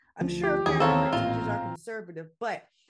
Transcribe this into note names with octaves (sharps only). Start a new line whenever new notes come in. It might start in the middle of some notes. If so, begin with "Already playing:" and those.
D2 F3
G4
D#2 D#3 E3 G#4
C4 A4 C#5 F5 A#5
A1 A#2 F4